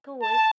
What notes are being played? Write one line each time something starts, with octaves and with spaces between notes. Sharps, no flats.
A5